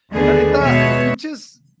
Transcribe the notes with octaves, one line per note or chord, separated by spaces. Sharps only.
D#2 D3 A3 B3 D4 G#4
B2 G#3 B3 C#5 E5